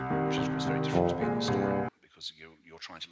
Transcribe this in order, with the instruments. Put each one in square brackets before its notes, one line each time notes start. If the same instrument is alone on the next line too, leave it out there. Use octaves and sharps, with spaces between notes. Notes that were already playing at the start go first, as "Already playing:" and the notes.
Already playing: [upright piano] C2
C3 D#3
C2
C3 D#3
[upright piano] C2 [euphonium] F2
[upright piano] A#2 G#3
[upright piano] C2 [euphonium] G2